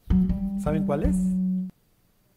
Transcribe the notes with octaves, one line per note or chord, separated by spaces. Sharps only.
F#3
G3
G3
F#3